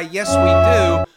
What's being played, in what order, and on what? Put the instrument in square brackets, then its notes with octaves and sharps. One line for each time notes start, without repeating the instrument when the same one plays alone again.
[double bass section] F2 C#4 [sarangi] E5